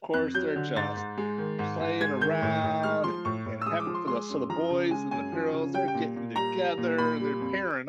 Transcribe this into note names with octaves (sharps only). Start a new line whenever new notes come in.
F2 F#6
F#3 G6
D3
G#2 A6
G#2
G#3
D#3
G#2
G#2
G#3 G#6
D#3 G6
A2
A2
G#3 F6
F3 C6
A2 C#6
A2
E6
G#3 D#6
D6
F3
C6
G#3 C6
F#2
F3 A#5
C#3
G#3 G#5
F#2 G#5
F3
C#3
G3 G5
G5
A#2
A#2
G3 A#5
G3
A#2
A#2 B5
G3
F2